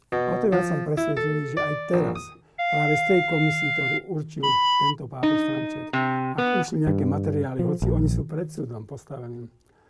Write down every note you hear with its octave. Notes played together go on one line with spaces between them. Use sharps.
B2
F3
E4
A4
D5
A#1
D#6
F5
B5
D#4
C3
B3
G2
F3
A#1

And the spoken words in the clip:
O to viac som presvedčený, že aj teraz, práve z tej komisii, ktorú určil tento pápež Franček, ak ušli nejaké materiály, hoci oni sú pred súdom postaveným,